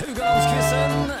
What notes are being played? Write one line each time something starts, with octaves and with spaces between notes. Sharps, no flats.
D3 F5
E5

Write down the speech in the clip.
Haugalandsquizen.